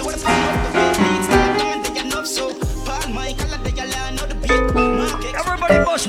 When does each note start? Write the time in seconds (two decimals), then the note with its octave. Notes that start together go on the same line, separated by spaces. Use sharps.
0.25 A#1 E2 F5 A#5 D#6
0.74 F2 F4 F#4 G#4 E5
0.98 G2 F#3
1.29 A1 B2 G4
1.54 G#4
2.12 F6
4.49 C4 A4 B4 D#6 A6 C#7
4.74 B3 A4 D#6 E7
5.14 D6
5.69 F#2 G#4 D5 E5 F6 B6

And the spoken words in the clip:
load up to pay leads. They are bang they are enough so. Paul Michael, they are of the beat. Market. Everybody must